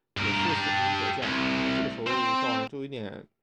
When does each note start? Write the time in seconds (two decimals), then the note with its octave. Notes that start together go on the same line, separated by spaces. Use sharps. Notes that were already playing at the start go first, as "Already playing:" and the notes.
0.17 G2 A#4
0.46 G4 A5
1.23 C2
2.07 C4